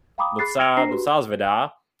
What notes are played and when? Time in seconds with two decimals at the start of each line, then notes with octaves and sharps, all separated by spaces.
0.18 F5 G5 A#5 B5 D6 D#6
0.39 G#4 B5 F#6 A6 C7
0.58 F6 G#6 A#6 C#7 D7 F7
0.77 D4 C5 A#5 A#6 C7
0.89 F#4 G4 B4